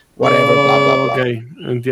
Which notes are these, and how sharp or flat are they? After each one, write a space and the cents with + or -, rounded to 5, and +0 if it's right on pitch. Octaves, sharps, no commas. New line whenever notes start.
D5 -35